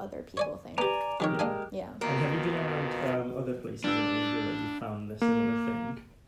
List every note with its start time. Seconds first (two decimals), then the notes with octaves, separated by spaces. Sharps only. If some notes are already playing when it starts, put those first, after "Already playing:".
0.37 C#5 D5 G#5
0.78 B3 G4 D5 G#5 A#5
1.20 F2 D#3 G#3 G4 A#4 C#5
1.39 A#3 D4 G#5
2.01 F2 B2 D#3 A#3
3.84 G2 D4 E6
5.21 A#3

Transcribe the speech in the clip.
other people think. Yeah. Yeah. And have you been around um, other places in Asia where you found a similar thing?